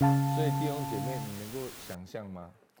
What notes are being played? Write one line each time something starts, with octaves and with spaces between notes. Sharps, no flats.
C#3 F5 A5